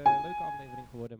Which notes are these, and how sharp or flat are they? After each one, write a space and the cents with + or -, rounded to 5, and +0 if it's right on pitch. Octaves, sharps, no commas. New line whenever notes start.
G#5 +5